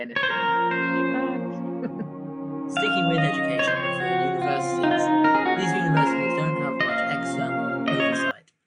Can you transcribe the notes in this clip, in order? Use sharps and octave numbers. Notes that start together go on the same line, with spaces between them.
C#5
C5
F3 A#3 C#4 A#4
C5
D#3 F#3 C#4
F5
D#5
C#3 F3 C4 C#5
C5
C#5
F#4
F4
D#4
F4
D#4
F3 A#3 C#4 A#4
G#4
F#4
G#4
A#4
C5
D#5
C3 F3 A#3 C#4 F5
D#5
C#5
C5